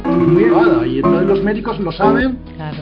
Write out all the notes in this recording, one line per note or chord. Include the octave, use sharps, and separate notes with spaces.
F3 C4 E4
F4
E4
F4
E4
F4
E4
F4
E4
E3 G#3 C#4 F4
G4
E3 A#3 C#4 G4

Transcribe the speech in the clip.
pues muy elevada. Y entonces los médicos lo saben